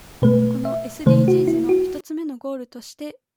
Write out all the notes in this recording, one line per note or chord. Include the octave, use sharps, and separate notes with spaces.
B2 A3 B4
E5
C3 D#3 A3 C5
F#4
E4
F#4